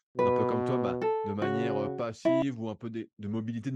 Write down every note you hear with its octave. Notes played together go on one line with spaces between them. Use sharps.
B2 B4
A4
C#3 F#4
E4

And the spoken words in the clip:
un peu comme toi, bah, de manière euh, passive ou un peu de, mobilité, de